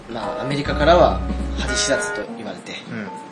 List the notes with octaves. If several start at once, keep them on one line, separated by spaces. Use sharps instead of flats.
B4 D#5 A5
B1 F#2 D3 D4 D#6
C#4
G#3 F#5 G#5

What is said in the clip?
まあアメリカからは恥知らずと言われてうん。